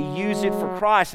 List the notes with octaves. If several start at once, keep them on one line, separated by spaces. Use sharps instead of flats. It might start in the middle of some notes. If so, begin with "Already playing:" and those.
Already playing: F#3
G#3